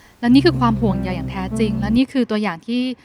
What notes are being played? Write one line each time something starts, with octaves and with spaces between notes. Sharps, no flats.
C2 C3
G3
C2 C3 A3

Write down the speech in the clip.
และนี่คือความห่วงใยอย่างแท้จริง และนี่คือตัวอย่างที่